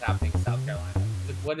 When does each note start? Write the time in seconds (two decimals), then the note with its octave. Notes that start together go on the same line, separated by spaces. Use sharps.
0.08 G2
0.22 E2
0.34 F#2
0.47 B2
0.57 C3
0.66 D3
0.76 E2
0.85 F#2
0.96 G2
1.05 A2
1.14 F#2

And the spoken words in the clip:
happening in South Carolina. I was like, what